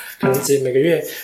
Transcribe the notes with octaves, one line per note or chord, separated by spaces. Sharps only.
G3